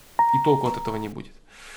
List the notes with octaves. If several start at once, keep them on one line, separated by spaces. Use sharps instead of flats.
A#5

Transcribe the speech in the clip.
и толку от этого не будет.